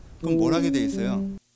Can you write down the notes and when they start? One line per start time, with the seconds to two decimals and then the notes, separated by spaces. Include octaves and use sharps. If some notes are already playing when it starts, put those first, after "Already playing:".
0.24 E3
0.56 C#4
0.93 G3